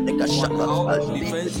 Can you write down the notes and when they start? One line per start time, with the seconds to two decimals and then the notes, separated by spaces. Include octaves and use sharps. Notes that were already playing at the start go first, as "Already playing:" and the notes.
Already playing: C4 A4
0.10 D4
0.30 D3
0.50 D4 A#4
0.70 D3 C5
0.89 A4 D5